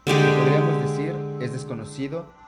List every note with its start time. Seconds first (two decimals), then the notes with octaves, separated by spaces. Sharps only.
0.07 D3 G#3 G4 G#4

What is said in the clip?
que podríamos decir es desconocido